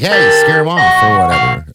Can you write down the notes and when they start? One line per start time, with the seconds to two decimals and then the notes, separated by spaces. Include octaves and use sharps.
0.11 D3 G4 A4 A#4
0.77 B1 D#5 F#5 C#6
1.31 B2 F5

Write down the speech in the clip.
hey scare them off or whatever.